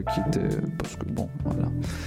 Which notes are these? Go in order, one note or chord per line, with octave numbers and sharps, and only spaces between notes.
E5 F5 A5
D3 E3 F#3 G#3 E4
F2
B2 E3 D4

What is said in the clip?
qui était parce que bon voilà.